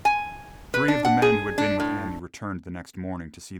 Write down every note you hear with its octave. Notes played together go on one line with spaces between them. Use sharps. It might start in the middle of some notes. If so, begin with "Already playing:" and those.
G#5
B4
D4
F#5
G#4
D4
A2